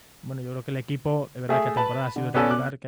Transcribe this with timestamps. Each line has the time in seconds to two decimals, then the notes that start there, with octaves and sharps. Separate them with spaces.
1.49 A3 G#4 E5
1.77 B4 A5
2.16 D3
2.34 B3 C#4 A4 B4 D5
2.50 D6 F#6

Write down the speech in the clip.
Bueno, yo creo que el equipo, es verdad que la temporada ha sido irregular, que